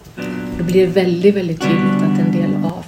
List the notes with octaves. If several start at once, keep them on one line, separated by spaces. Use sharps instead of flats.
A#2 F#3 B3 D4
D3 G3 B3 D4 F#4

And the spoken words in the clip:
Då blir det väldigt, väldigt tydligt att en del av